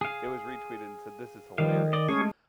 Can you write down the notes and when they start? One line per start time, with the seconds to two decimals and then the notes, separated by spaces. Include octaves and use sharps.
0.01 G#4 F5
1.58 D#3 F3 G3 F5
1.93 D5 D#5
2.09 G#3 A3 C#4 G#4